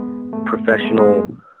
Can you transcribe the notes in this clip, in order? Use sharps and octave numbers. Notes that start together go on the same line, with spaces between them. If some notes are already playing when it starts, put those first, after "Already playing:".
Already playing: G#3 B3
A3
G#3
B3
A3
G#3